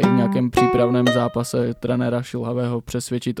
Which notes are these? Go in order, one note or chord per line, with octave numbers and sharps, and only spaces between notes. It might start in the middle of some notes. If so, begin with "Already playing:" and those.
G3
F#4
D#5